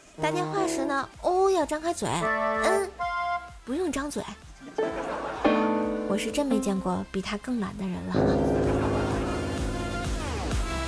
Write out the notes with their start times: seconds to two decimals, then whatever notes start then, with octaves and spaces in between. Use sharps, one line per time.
0.19 D#3
0.55 D2 E4
2.22 A3 A4 D5 E5
3.00 F5 C6
4.78 E4 A4
5.44 A3 B3 D4 D#4
6.51 C4
8.15 G#1 C#2